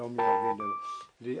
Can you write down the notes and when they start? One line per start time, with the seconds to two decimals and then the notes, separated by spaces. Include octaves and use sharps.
0.18 A#4 G5 A5 B5
0.60 D6